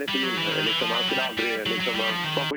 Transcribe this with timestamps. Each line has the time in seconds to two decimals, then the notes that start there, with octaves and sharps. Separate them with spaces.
0.08 G3
0.23 F#3
0.37 E3
0.52 D#3
0.66 E3
0.80 F3
0.95 F#3
1.09 G3
1.38 G3
1.66 F#3
1.80 F#3
1.95 G3
2.10 F3
2.24 D#3